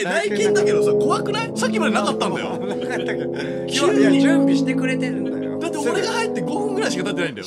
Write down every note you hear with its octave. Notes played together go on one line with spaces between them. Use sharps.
F2 C#3 E3 G#3
A2 F3 A3
B3
F2 C#3 F3
C4
A2 E3 C#4
C4
G#2 D#3
B3
F2 D3 F3
C#4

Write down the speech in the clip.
いや内見だけど。どさ、怖くない？さっきまでなかったんだよ。なかったけど。急にいや、準備してくれてるんだよ。だって俺が入って5分ぐらいしか経ってないんだよ。